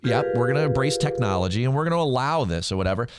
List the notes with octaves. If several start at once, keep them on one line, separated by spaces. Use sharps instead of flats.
F4 G4 G#4 A#4 B4 F5